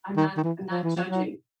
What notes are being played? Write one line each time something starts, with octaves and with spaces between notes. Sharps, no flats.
D#3
D#3
E3
F3
E3
F3
F#3